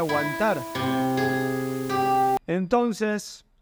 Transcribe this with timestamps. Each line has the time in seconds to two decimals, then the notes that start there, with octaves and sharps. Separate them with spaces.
0.09 E4
0.75 C3
1.17 G#4
1.89 G4